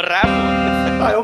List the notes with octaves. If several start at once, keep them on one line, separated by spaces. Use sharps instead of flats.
A#1 D#2 G3 B3 C4 D#5 F5